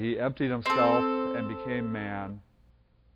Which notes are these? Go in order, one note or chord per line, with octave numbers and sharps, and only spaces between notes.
C4 A4